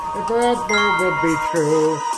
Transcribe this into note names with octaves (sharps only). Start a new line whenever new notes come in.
C#6 F6 C7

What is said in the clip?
It forever will be true.